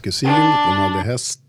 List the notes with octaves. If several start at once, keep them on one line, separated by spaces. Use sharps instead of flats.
D4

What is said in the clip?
kusin. De hade häst